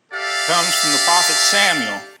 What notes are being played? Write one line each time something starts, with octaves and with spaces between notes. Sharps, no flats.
G4 A4 D5 E5 F5